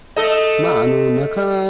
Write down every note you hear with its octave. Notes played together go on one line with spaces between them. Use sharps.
A3 A4 D#5